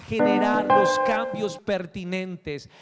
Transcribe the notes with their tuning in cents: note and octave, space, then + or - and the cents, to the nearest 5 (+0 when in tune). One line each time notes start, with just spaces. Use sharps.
B3 +0 D4 +30
C5 +0 G5 +35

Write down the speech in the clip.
generar los cambios pertinentes?